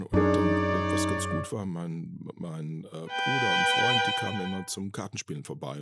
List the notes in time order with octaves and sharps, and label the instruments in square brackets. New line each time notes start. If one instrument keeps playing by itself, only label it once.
[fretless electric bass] F#2 [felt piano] D4 G#4 [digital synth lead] D#4 [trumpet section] C#5 D5
[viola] B4 G5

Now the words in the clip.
Und dann, äh, was ganz gut war, mein, mein äh, Bruder und Freund, die kamen immer zum Kartenspielen vorbei.